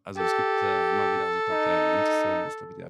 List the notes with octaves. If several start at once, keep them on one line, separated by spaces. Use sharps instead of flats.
G4 A4
D#4